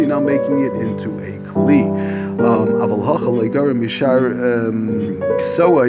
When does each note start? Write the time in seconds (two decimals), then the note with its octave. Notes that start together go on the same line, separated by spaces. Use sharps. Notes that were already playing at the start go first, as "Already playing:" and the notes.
Already playing: A#2 G3 D5
0.10 D5
0.25 B4
0.30 C#5
0.52 B4
0.71 G2 D3 G3
1.55 G2 E3 G3
2.38 A#2 G3 A#4
2.54 A#4
2.67 A#4
2.94 A#4
3.21 B2 G3 B4
4.04 B2
4.09 F#3
4.88 F#2 D3 G3 A#4
5.21 C#5
5.30 B4
5.63 A#4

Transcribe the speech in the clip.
You're now making it into a Kli. Um, Aval Hacha Legarim Mishar um, Ksoa.